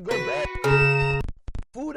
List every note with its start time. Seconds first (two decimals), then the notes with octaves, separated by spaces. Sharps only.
0.11 F#4 B4
0.64 C#3 A#5 E7